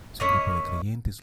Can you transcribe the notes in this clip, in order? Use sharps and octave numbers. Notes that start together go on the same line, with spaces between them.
A#3 C#4 E4 C#5 D#5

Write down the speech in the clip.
Es un grupo de creyentes